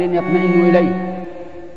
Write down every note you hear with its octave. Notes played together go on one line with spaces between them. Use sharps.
F#3 F#4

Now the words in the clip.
يطمئن إليه